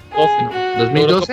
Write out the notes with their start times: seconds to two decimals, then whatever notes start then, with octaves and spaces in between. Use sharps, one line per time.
0.13 G#4
0.52 F#4